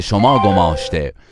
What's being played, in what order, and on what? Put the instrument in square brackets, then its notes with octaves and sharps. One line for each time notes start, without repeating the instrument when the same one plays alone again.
[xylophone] F5
C6
G5
C5
B4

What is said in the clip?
شما گماشته